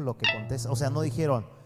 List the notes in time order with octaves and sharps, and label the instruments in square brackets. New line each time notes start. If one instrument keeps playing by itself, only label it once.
[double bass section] A#2 [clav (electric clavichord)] E5 A5 A#5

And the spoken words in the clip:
Lo que contesta. O sea, no dijeron,